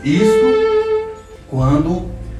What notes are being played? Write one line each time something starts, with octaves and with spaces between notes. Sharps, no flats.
A4